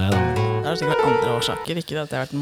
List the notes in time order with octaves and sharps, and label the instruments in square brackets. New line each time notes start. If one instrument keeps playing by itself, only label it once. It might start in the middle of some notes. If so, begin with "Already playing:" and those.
[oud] A#2 [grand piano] F#4
[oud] A2
[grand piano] B4
A#4
A4
A#4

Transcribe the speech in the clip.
jeg, da, Men Det har sikkert vært andre årsaker, ikke det at jeg har vært